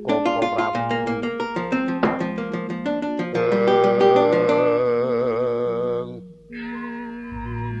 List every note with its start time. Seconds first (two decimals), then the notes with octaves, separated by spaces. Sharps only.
0.09 D4
0.26 F4
0.42 F4
0.58 F4
0.75 A#2
0.91 A#3
1.07 A#3
1.23 A#3
1.40 A#4
1.56 F3
1.72 C4
1.88 F3
2.05 C4
2.20 F3
2.38 A#3
2.53 F3
2.70 F3
2.86 D4
3.02 D4
3.19 F3
3.35 F3
3.52 G3
3.67 G4
3.84 G3
4.01 G4
4.16 D4
4.33 F3
4.49 D4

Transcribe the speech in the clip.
Koko Prabu mat